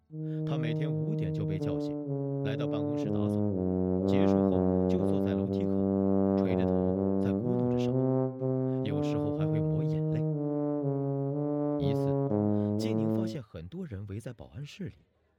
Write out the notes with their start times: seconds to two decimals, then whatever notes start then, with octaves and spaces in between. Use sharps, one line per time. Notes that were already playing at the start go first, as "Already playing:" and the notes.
0.12 D#3
1.59 D3
2.07 C#3
2.57 D3
3.05 G#2
3.54 F#2
4.02 G2
4.51 F#2
4.99 G2
5.48 G2
6.46 F#2
6.95 G2
7.42 B2
7.92 C3
8.41 C3
8.89 D3
9.38 D#3
10.34 D3
10.83 C#3
11.33 D3
11.81 C#3
12.30 G#2
12.79 A2